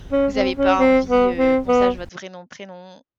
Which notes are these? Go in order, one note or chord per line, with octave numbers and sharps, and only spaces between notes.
C#4
C4
C#4
C4
B3
C4
B3